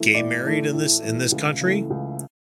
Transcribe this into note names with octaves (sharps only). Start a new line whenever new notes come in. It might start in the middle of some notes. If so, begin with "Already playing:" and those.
Already playing: E3 A3
A2 D5
E3 A3
A2
E3 A3
C#2
C#3 E3 A3
C#2